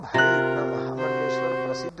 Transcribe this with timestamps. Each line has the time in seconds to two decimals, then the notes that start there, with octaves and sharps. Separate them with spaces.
0.14 C3 F4 A#4 F#6 A#6
0.97 F#4 C5